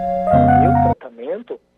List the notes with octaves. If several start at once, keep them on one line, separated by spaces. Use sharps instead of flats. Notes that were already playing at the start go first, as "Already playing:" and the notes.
Already playing: F#3 C#5 F5
D#5
F2 C#3 G#3 B3 F5
F#5
F5
A#5